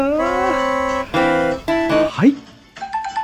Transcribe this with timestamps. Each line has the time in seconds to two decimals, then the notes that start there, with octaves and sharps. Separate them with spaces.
0.19 C4 C#5 B5
1.14 E3 C4 B4 F5 B5
1.68 E4 A5
1.89 E3 A3 D#4 F#6